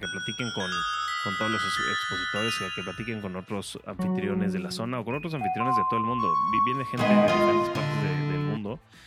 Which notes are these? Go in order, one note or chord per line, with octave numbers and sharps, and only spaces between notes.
F#6
F6
G#6
D#6
E6
B6
F#6
F6
A6
A6
F7
D#7
F#3
D#7
F#5
C6
C#6
D#3 G#3 B3
F4 D#5
D3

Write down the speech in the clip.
que platiquen con, con todos los expositores, a que platiquen con otros anfitriones de la zona o con otros anfitriones de todo el mundo. Viene gente de diferentes partes de, del mundo